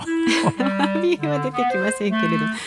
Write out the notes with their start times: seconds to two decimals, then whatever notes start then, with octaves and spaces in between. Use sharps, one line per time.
0.06 E4
0.59 G3
1.20 D3
1.53 B3
1.70 C5
2.11 A3